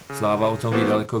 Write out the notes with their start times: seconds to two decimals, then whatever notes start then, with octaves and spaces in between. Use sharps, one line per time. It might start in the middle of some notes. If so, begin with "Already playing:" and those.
0.10 C#3
0.71 E3 A#3 B3 F#4 A4 C5